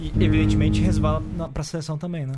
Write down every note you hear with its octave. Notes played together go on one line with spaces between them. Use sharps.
F1 A#1 G#2 D#3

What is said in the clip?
e, evidentemente, resvala para a seleção também, né?